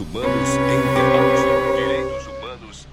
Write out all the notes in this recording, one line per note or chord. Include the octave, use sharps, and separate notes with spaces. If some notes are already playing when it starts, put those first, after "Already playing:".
C3 C#4 B4 C#5
G4 C5